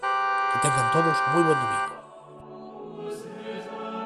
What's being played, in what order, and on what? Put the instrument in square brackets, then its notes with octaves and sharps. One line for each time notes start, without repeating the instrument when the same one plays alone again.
[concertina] G4 C5 G5 A#5 F#6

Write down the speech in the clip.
Que tengan todos muy buen domingo.